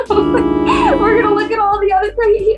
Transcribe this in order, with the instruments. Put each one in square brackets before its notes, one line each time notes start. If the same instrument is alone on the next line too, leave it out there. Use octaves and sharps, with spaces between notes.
[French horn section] D#2 [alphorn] G#3 [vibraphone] C#4 D4 F4 [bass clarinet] E4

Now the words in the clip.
we're gonna look at all the other things.